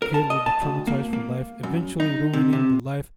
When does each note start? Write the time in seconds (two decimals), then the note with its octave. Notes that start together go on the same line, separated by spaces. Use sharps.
0.02 A#4
0.14 A5
0.30 D#5
0.46 A5
0.62 D2
0.87 A#3
1.13 A#3
1.63 F#2
2.00 D#4
2.33 C3
2.53 C3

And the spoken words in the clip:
kid would be traumatized for life, eventually ruining the life